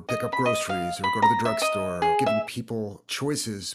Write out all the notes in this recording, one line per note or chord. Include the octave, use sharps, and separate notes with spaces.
D#5
B5
D#5
F5
B5
A#5
E5
D#5
G#4
E5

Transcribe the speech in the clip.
pick up groceries or go to the drugstore, giving people choices.